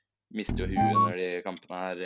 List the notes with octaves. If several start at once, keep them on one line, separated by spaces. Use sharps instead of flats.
D#1
A2 G#3 G5
C#6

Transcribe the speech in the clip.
mister jo huet under de kampene her.